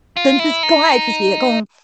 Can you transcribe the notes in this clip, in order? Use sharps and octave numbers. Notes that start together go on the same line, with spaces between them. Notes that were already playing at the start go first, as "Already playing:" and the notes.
F4
E4
D#4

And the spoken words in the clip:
跟自己更爱自己，更